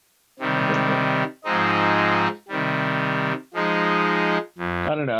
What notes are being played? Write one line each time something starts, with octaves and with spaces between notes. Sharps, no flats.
C3 D#3 G3
G#2 F3 G#3 C4 D#4
C3 D#3 G3
F3 G#3 D#4
F2